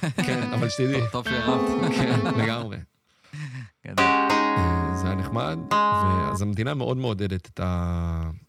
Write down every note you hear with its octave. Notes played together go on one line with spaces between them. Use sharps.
B3
D5
D#2 A3 G6
B3 C4 G#4
G#3 C#4 F#4 G4
G#3 D#4 G#4
G#3